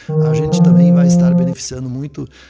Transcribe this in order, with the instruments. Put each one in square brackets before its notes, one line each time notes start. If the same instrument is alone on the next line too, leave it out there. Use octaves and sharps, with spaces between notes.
[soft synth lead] D#3
D#3
F3
F3